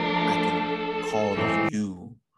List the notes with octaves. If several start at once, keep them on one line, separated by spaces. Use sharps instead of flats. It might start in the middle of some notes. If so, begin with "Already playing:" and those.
Already playing: F3 A3 D4 A#4
A4
A2 E3 G#3 C4